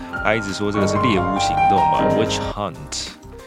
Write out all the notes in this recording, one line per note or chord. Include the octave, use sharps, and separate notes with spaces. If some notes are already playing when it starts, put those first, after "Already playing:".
Already playing: F2 C3
F6
G1 G2 D#3 G#3 C#6
C6
F5
G5
G5
A#5
G2 D#3 G#3 C4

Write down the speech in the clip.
他一直说这个是猎巫行动嘛，witch hunt，